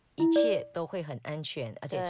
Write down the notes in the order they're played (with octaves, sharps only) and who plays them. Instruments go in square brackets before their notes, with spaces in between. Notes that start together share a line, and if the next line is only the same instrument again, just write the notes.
[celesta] E4
D5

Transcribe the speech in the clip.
一切都会很安全，而且对。